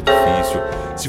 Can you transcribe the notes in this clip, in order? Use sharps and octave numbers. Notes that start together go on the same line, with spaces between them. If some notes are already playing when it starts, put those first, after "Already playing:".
A3 C4 G#4 C#5 A5